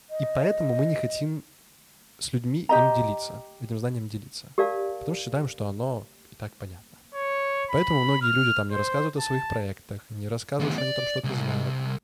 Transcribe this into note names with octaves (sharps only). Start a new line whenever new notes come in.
D#5
G4 D#5 A#5
G4 A#4 D5 F5 A5
C#5
B5
F6
C5
A5
D#3 B3
D5
C2